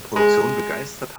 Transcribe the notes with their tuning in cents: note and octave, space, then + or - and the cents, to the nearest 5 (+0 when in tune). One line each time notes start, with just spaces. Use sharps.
G#3 +0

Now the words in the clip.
Produktion begeistert